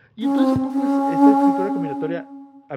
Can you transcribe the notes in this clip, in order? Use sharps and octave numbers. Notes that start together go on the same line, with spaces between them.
C#4
C4
C#4